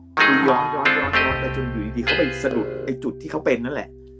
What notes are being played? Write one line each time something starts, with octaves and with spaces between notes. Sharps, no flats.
D#3 F#3 G#3 A3 D#4 G#4
B2
G#3 C4 D4 F4 A4
A3 C4 G4 D#5
F4 G#4 B4 C5
G#1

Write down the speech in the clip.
คุยย้อนย้อนย้อนย้อนไปจนอยู่ดีๆเขาไปสะดุดไอ้จุดที่เขาเป็นนั่นแหละ